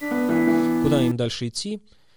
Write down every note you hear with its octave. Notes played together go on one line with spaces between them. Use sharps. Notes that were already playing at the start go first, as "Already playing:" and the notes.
Already playing: D4 B6
B3
E3
E3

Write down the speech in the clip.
куда им дальше идти,